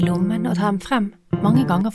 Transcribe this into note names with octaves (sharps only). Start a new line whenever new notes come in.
F3
F3
D#3
D3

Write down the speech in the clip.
i lommen og ta dem frem mange ganger